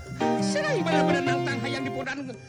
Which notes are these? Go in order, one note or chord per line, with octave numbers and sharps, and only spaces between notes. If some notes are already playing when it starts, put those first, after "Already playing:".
A#3 D#4 G4
G3
D#3
F3
D#4 G4
F4
C3 F4
C3
A#2
A#2
C3